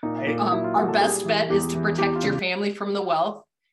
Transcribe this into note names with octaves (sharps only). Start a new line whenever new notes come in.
A#2 D#4
A#2
F#3 E4
F4
A#2 F#4
A4
G3 G#4
E3
E2 G4
E3
E2 G4
F4
C#3